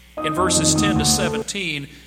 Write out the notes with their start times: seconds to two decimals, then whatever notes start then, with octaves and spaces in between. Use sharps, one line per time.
0.17 D#4 D#6
0.37 F2
0.57 D#3
0.76 D2 D#6
0.96 D2
1.16 A3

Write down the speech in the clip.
In verses 10 to 17,